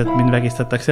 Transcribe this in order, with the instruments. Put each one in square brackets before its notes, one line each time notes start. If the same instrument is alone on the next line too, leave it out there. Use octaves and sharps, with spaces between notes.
[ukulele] E4 F5 A#5 B5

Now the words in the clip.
et mind vägistatakse